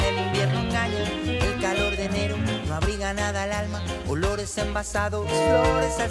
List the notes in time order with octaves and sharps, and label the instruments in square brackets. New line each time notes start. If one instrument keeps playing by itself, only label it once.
[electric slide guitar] A#4
F#4
C3
F#3
G#4
D#4
B3
F4
D#5
F#2
C#4
A2
[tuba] D#3 [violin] A#4 [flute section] E5